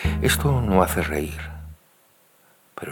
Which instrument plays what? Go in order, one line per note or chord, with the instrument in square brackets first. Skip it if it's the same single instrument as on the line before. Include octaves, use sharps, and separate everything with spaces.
[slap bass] D#2 G#3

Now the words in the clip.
Esto no hace reír, pero